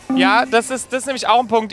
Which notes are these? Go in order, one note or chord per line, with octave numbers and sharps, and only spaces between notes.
C4